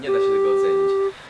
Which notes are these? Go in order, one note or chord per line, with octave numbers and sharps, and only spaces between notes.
G4